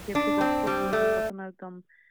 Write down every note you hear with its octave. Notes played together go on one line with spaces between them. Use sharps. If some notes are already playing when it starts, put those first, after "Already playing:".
D4
C4
G3
A3